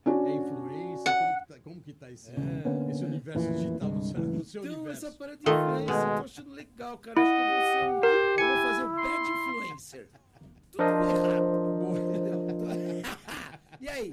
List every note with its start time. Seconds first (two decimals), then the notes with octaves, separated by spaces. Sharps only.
0.06 C#4 D4 F#4
1.06 F#5
2.37 E1 C#3
2.65 D3 A#3 B3 C#4
3.35 A1 F2 A#2 E3
3.81 C2 G2 D3 G#3
4.15 F#1 C#2 A2 E3
5.46 D#3 A3 F4 D#5
5.88 B2 G#3
7.17 E4 D#5 F#5
7.49 G4
8.03 A#4 C5
8.38 E4 G#5 C#7
8.98 C6
10.79 F3 D4 F4 A#4 C5 D#5